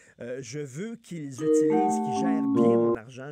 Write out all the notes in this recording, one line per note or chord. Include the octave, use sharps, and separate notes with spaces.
D#4 A#4
A3 G4 F#5
A3 C#4
A#2 F4 C6